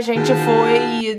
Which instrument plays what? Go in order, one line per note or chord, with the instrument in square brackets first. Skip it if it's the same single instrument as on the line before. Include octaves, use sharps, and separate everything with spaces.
[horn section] B2 F4 A5 [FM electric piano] D#3 G#4 G6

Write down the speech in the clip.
gente foi